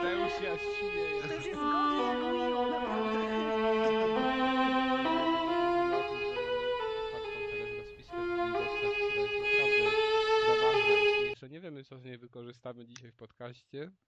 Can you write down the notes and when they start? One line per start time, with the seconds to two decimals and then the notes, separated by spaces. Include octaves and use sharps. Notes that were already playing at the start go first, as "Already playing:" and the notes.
Already playing: F4
0.24 G#4
1.55 D4
1.99 B3
2.87 A3
3.30 A3
4.17 C4
5.05 E4
5.49 F4
5.93 G#4
6.37 B4
6.80 A4
7.24 G#4
8.11 F4
8.55 G#4
9.42 G#4
9.86 A4
10.74 G#4